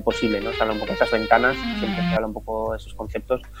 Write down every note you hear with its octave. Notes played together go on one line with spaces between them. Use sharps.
A#4
G4
G#4
C5
A#4
A#4
G#4
G4
C4
A#3
G#3
G3
F3